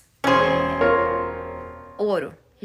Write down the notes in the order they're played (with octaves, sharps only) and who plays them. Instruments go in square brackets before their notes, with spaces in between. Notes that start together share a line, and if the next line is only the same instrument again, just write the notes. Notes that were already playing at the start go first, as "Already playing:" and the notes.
[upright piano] E1 C5 [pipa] C#4 G#4
[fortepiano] F4 A#4 C#5